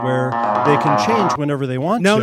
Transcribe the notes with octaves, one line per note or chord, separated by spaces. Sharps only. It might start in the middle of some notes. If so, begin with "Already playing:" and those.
Already playing: A#2
A#2
G#2
B2
A#2
G#2
A#2
B2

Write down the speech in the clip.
where they can change whenever they want No, to.